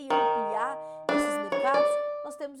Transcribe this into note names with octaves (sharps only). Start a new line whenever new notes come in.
D#3
D4
C#5
D5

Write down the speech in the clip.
e ampliar esses mercados, nós temos